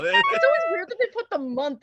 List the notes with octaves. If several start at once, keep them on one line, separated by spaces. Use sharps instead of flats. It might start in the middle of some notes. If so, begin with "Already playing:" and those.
A#5
C#6
E5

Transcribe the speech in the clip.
It's always weird that they put the month.